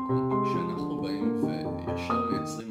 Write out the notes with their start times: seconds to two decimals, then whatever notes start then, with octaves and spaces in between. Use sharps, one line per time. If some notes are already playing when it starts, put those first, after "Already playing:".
Already playing: C4 C6
0.09 C3
0.31 G#3 C6
0.54 F3
0.77 D3
0.98 D3
1.21 A#3
1.43 D#3
1.65 F2
1.87 F2
2.09 A#3 D#6
2.32 D#3